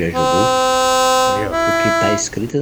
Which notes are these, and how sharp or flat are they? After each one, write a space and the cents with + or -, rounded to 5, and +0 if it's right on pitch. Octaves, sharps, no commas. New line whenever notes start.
C4 -25
E4 +15